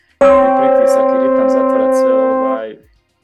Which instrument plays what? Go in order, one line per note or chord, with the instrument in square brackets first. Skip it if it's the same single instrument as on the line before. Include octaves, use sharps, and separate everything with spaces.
[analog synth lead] C4 [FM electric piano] C#5